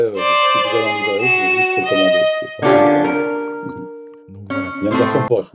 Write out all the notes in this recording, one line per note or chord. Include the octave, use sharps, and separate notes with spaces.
C5 D5
G#4
F#4 E7
D#5
D3 A#3 C#4 D4 F4 G4
A#4
C#4
A2 A3 C4 C5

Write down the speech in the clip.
euh, si vous allez en librairie, j'imagine qu'il faut le commander. Ouais. Hein. Mhm. Donc voilà. Il y a une version poche